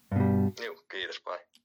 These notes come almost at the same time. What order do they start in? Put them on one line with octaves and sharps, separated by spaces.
G2 B2 G3